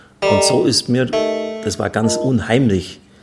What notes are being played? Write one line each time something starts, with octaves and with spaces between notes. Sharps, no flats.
G3 A4 D#5 G5 A#5
A3 D#4 G4 A#4 D#5
F4 A#4 D#5 A5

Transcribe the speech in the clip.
Und so ist mir, das war ganz unheimlich